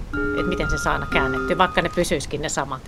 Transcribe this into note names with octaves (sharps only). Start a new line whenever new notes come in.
D4 G#4 F6
D#6
F6
D#6
C4 G4 F6
D#6
D#6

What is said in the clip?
että miten se saa aina käännettyä, vaikka ne pysyisikin ne samat.